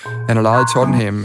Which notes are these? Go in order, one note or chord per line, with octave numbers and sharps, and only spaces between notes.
A#2 G6
A#5 C6 C#6 F#6 G#6
F#2 C#3 F#3 B3